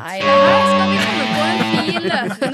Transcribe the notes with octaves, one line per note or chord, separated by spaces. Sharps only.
G2 C#5
A2